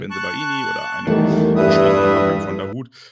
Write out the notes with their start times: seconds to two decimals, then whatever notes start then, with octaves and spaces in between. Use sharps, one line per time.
0.11 A5 C#6 F#6
1.07 E2 D#3 E3 G3 A3
1.56 G2 B4 E5 D#6